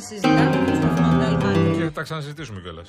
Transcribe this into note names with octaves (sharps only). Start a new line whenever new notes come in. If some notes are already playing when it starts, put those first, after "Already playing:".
D#3 C4
F#2
F#2
D#3
E2
E2
C3
E2
G2
E3